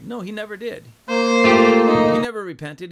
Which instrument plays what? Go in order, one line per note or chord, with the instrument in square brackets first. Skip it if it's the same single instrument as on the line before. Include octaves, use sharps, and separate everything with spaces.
[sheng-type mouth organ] A#3 [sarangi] C5
[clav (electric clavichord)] A3 F4 G4
[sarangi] D#4